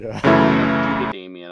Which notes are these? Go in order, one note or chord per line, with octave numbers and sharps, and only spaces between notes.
F#2 C#3 E3 A3 E4